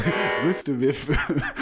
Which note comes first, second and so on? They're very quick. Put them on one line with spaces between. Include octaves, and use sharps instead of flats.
D#3 G#3 B2 G3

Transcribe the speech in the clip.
Rüste, wir,